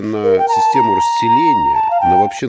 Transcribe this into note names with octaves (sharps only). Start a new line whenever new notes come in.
A#4
G5
A#5
A5
A#5
A5
F5
G5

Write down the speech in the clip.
на систему расселения, на вообще